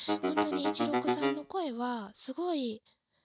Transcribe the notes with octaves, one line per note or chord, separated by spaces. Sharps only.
G#2
F#2
G#2
F#2
G#2
A#2
B2
B2
C#3